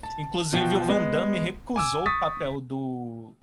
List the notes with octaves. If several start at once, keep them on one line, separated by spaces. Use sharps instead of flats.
A5
B2 F3 F#4 G5
G#3 B3
G#5 D6 E6
C#6 D#6 A6 B6